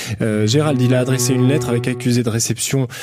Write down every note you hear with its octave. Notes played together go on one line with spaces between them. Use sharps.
A2
B2
B2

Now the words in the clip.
Euh, Gérald, il a adressé une lettre avec accusé de réception